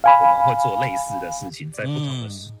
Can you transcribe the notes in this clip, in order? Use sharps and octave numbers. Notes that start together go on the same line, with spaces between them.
F5 G#5 B5